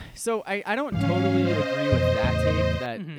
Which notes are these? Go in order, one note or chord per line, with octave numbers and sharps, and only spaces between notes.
G#2 E3 G3 C#4 F5
C5 D#5
F2 B2 E3
E2 A2 C#3